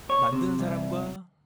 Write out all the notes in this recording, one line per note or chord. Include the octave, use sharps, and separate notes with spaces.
C#5
C3
C2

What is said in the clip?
만드는 사람과